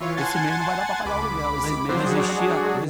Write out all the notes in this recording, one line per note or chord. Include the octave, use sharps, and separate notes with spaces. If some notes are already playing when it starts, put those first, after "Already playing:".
E3 F4 C#5 F5
F#5 G#5 A5 C6 G#6 A6
C#2 B5 D6
F3 F#3 C4 D4 C5
F#3 D4 F#4 G#4